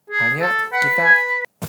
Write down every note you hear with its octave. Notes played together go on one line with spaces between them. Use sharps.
G#4
A4
B4 F#5
G#5